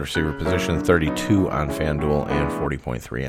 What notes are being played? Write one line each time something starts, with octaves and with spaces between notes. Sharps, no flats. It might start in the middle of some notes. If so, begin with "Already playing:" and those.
C#3 F#6
F#3 A#3 C#4 E4
D3
F#3 B3 D#4
E3
G#3 C#4 E4
A2
E3 G#3 B3 D4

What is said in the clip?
receiver position, 32 on FanDuel and 40.3